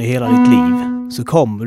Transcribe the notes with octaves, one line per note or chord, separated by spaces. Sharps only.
B3